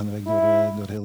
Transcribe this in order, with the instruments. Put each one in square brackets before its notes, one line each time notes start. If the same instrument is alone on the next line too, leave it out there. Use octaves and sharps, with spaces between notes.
[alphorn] E4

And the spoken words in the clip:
in de week door, uh, door heel